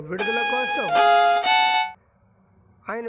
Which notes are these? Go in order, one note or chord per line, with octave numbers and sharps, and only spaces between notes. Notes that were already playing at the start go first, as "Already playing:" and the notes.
G#5
G#4 F5
F#5 A5